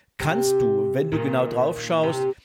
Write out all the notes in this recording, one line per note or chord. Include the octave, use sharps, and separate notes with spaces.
C3
A#2 D#3
C3